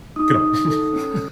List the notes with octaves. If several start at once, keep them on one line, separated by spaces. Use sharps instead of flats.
D#4 D#6
D#4
A4
C#4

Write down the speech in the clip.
Genau.